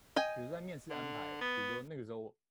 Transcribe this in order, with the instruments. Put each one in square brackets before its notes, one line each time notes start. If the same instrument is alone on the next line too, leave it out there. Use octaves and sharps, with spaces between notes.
[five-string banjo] D#5 G5 G#5
[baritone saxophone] D3
B3